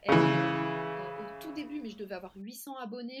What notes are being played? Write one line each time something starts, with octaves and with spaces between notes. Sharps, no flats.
C#3 E3